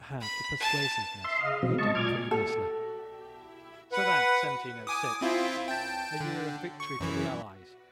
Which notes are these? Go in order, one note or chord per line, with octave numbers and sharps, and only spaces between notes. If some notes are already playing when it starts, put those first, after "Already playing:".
B5
A5
E5 C6
C#3 D#5 F5
B2 F#3 C4
G#3 D#5 A5 C#6
A#2 D6 F6 G#6
A4
B4 F#5
G#5 D6 D#6
C4 E4 F4
G5 A5
D3
C#6
F#2 E3